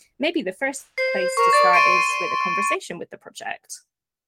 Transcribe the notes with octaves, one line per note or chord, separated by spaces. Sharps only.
C5 C7
A#4 C#6
D5 A6
C6 D7 D#7